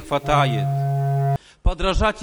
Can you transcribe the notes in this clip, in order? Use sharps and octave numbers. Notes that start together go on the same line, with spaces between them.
C#3